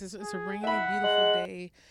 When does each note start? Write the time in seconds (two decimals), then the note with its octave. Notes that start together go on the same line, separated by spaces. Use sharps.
0.21 G#4
0.64 E5 F#5 B5
1.04 G#3 F#7